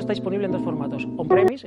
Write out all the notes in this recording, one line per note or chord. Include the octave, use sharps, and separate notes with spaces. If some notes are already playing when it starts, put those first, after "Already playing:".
Already playing: B2 A3 C4
C2 B2 A3 D#4
A2 G3 F#4